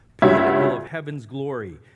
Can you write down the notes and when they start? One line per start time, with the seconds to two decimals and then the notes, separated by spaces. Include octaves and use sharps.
0.22 C#2 G2 C#4 F#4 E5 G#6